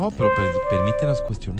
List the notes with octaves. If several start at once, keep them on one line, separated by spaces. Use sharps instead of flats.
C5
D5